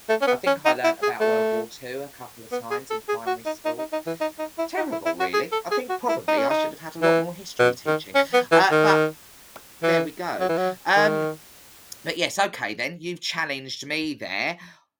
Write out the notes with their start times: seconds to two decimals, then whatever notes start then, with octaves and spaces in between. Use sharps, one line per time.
0.09 A3
0.22 C#4
0.27 B3
0.47 C#4
0.65 D#4
0.84 E4
1.03 G#4
1.21 A3
2.52 B3
2.71 G#4
2.90 A4
3.09 G#4
3.27 F#4
3.45 D#4
3.65 D#4
3.79 D#4
3.93 D#4
4.07 E3
4.21 D#4
4.39 D#4
4.58 E4
4.77 D#4
4.92 E4
5.06 E4
5.20 F#4
5.33 G#4
5.52 A4
5.71 G#4
5.89 F#4
6.09 E4
6.28 D#4
6.38 C#4
6.50 D#4
7.02 E3
7.59 B2
7.87 D#3
8.15 C#4
8.33 B3
8.52 E3
8.71 D#3
9.83 E3
10.40 F#3
10.49 E3
10.57 F#3
10.96 D#3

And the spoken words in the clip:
I think I learnt about World War II a couple of times in primary school terrible, really. I think probably I should have had a lot more history teaching. Uh, but there we go. Um, but yes, okay, then you've challenged me there.